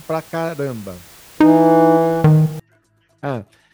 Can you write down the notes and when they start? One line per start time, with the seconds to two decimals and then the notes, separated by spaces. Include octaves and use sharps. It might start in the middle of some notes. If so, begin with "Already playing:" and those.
1.40 E3 D#4
2.24 D#3